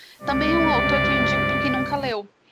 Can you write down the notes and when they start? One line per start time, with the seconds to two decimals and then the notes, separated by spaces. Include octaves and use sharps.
0.22 C#2 G2 C3 D5